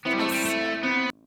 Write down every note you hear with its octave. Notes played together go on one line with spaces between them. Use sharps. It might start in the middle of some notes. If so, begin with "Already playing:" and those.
B3 C4 E4
G3
A3
G3
A3
B3 C4